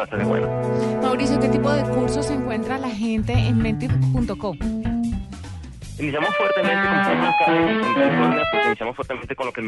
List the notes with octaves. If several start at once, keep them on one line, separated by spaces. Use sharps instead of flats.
B2 A3 B3
A2
A2
D3
C3
D4
A3
A#3
G3
D5
G3
E2
G#5
E3
A3
C5
C#3
E2
E5
G#4